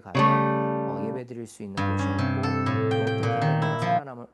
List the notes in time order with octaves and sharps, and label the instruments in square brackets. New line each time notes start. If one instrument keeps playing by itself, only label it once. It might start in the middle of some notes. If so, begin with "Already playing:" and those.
[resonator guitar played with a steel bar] C#3 G3 A3
[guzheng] G2
C#4
C3
A4
A2
G5
G5
A#2
D#3
E4
F3